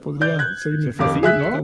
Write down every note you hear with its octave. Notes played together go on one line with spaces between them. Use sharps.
D5 G6
F#6 G#6
F2 G4 F5 D6
G#4 E5 F#6 B6